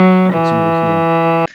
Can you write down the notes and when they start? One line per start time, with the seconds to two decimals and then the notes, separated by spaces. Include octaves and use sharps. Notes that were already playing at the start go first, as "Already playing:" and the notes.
Already playing: F#3
0.33 E3